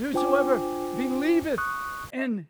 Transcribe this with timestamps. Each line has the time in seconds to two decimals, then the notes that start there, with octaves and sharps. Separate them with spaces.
0.13 D4 F4 C5 G5 G#5 D6
1.58 C#6 D#6 F#6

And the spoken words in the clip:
whosoever believeth in